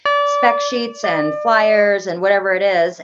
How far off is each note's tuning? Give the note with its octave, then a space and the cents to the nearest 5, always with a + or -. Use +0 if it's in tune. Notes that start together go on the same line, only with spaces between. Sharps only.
D5 -30
D5 +35